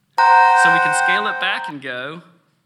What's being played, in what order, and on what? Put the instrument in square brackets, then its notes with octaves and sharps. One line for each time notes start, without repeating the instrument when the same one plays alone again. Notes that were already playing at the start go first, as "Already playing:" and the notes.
[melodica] C5 F#5 G5 [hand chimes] A#5